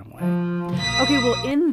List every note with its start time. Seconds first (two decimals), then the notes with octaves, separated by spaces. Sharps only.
0.19 F3
0.78 B1 A#3 D#6 B6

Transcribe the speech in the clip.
a way. Okay, well, in